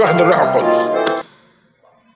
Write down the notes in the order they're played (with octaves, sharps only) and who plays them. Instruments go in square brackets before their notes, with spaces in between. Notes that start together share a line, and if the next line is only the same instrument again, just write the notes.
[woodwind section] A2 D#3 F5
C3 G3
D#3 F#3 G#3 A#3 F4
E3 B3 C4 A4 C5